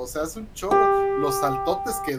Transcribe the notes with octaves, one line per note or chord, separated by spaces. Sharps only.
G4